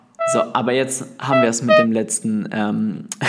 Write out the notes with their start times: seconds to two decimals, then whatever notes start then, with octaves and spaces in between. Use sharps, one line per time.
0.20 E5
1.32 E5
1.69 D#5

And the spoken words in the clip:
So, aber jetzt haben wir es mit dem letzten, ähm,